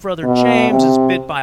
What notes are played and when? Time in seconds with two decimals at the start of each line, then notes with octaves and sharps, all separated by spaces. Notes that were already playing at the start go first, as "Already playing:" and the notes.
0.23 B2
0.70 C3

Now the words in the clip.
brother James is bit by